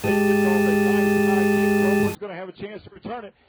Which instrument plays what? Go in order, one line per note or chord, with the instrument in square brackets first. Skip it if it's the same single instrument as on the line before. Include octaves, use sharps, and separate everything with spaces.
[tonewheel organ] G#2 G#3 G4 A5 D#6